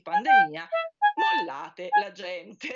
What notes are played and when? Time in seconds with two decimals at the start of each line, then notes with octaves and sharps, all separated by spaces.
0.12 G#5
0.26 G5
0.72 E5
1.01 G#5
1.17 A5
1.92 G#5